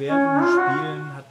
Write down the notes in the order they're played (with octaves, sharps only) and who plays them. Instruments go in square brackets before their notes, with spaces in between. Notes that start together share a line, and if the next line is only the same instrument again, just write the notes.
[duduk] C#4
C#4
F4
F#4